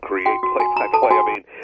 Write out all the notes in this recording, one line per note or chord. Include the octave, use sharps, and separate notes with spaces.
F#4
F#4 G5
F#4
F#4 G#5
F#4 A#5
A4 A5
G5
F#4 G#5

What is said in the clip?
create play by play. I mean,